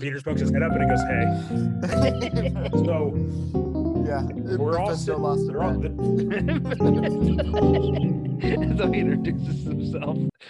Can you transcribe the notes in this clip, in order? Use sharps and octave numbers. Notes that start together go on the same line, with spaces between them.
F2 D3 F#3 A3 C4
C2 B2 G3 C4 F5
F5
F#5
F5
G2 E3 G3
A#2 F3 A#3
E2 B2 G3 B3 E5
C#2 C3 F3
G#2 E3 G3 B3 D4 A#4
F2 C3 E3
D#2 D3 G3 C4 F#4
F#4
D#4
E4
E2 B2 F#3 A#3 D4 F4
A2 F#3 B3
D2 C3 E3
C3 E3 G#3 G4
C#2 B2 G3 B3 D4
B2 F#3 A3 G4
D2 C3 F3
G2 D3 F#3 A3 D4 G#4
D#2 D#3 F#3 A#3
G#4
E2 C#3 F#3 B3 D4 G4
C3 D#3 F#3
C2 C3 F3 A#3 F#4
D#4
A#2 F3 A3 C4 F#4
D2 C#3 F#3
G2 D3 G3 A#3 D4
C#3 E3 G3 C4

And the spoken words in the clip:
Peters pokes his head up and he goes, "Hey." So yeah, We're all sit- lost a they're all, the, That's how he introduces himself.